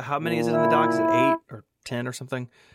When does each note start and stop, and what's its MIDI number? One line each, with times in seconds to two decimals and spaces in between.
0.20 1.17 46
0.52 1.33 64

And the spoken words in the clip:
how many is it in the dock? Is it eight or ten or something.